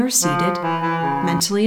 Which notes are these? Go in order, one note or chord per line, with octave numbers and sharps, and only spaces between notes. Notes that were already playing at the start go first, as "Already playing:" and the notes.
F3
E3
E3
C#3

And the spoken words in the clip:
or seated, mentally